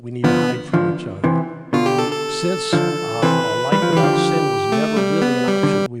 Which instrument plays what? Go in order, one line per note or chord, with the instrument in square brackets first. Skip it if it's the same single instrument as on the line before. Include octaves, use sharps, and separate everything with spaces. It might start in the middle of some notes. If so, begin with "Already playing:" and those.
[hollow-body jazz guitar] D3 F3 [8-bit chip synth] B3
[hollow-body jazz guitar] D3 F3
C3 E3
[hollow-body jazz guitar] B2 D3 [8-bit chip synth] F4
[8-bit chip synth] G4
A4
A4
[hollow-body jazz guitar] D3 F3
[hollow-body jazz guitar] C3 E3 [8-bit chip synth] B4
[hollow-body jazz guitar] G3 [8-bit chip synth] B4
[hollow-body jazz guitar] F3
[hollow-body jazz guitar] E3 [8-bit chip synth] G4
[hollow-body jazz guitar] D3 F3
[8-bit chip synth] A3
G3
B3
G3
[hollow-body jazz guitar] D3